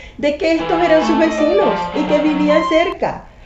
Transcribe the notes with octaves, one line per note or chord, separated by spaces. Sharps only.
E3
A3
D#5
D5
F3
F#3
D#3
F#3
C6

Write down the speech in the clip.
de que estos eran sus vecinos y que vivían cerca.